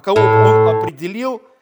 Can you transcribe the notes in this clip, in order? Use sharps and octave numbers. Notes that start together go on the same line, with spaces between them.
A2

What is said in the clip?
кого он определил,